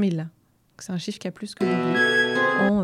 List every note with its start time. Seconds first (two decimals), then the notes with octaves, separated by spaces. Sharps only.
1.61 B2 E5
1.95 G4 A4 G#6
2.35 C4 G#4